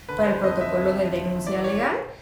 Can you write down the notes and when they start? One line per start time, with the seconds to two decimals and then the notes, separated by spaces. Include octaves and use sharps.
0.09 D3 B4
0.26 C5
0.43 F2 D#5
0.61 E5
0.77 F2
1.12 F2
1.46 E3 D5
1.64 C#5